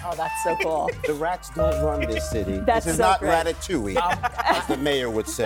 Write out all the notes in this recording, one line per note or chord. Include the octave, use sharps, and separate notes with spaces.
A5
D2 D#5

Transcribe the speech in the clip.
Oh, that's so cool. The rats don't run this city. That's this is so not great. ratatouille, um, as the mayor would say.